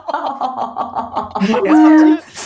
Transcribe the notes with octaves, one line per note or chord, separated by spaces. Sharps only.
G3
A3
B4
G4
D#4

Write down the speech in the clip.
er ist vom Tier